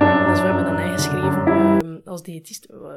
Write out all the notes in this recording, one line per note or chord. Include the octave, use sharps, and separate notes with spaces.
F#2 D4
F#2
F#2
F#2
D3
F#2
G3 E4